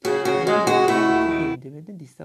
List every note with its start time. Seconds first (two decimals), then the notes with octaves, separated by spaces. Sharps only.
0.04 C#3 F#4
0.25 C#3 F#4
0.47 G#3 F#4
0.66 G#3 F#4
0.88 A3 E4
1.08 D#2
1.29 D#3